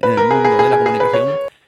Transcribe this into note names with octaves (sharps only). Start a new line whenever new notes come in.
B4
A#4
G#4
G#4
G#4
G#4
G#4
B4
C#5